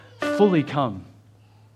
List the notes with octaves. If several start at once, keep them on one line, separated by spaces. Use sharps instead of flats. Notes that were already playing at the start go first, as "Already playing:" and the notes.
D4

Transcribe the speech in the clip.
fully come